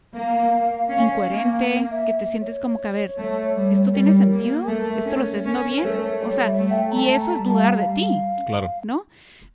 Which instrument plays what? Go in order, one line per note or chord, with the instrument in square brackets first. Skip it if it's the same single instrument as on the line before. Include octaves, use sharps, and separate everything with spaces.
[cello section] A#3 [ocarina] F5
[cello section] C#4
A#3
[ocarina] E5
C#5
[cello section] A3
G3
[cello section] G3 [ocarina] A#4
[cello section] A#3
A3
C#4
[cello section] C#4 [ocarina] C#5
[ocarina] A#4
C#5
[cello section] A3 [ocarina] A#4
[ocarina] C#5
[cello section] G3 [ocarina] C#5
[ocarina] E5
[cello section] A3
[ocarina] G5
A#5
[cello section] A3 [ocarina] A5
[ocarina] A#5
[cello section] G3 [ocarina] A5
[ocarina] F5
F5